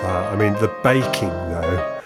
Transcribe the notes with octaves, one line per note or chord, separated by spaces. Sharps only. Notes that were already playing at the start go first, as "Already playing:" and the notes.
Already playing: F3 A#3 D#4 C5
C#5
D#5
D#5
C5
C5
C3 D#3 G3 C5
C#5
D#5